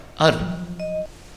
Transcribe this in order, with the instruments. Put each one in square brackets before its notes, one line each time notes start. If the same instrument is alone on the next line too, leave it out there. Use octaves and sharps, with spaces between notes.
[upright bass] F3 F#3
[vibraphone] D#5